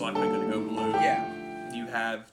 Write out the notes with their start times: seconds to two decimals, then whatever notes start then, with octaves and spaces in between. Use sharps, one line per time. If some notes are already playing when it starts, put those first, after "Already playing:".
Already playing: D#2 D3 G3 D4
0.15 D#2 D3 G3 D4 A4 A5
0.46 A2 A3 D#4
0.77 A2 A3 D#4 A4 A5
0.94 G4 G5
1.09 D3 F3 A3